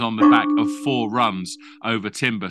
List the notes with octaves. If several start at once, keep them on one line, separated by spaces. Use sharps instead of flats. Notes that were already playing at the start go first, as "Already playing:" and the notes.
D4 E4 C5 C#6 D6